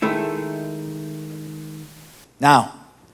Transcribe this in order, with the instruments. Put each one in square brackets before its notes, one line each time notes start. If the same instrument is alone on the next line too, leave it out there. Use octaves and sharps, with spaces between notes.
[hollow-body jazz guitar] D#3 G#3 A3 E4